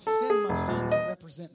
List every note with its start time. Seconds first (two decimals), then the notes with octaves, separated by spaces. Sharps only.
0.07 A4
0.30 G#4
0.49 F1
0.68 D#1
0.91 D#5